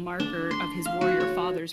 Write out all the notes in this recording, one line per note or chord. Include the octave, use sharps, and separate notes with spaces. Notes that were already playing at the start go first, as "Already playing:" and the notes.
D4
C6
F5
F#4
C#5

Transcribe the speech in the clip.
marker of his warrior father's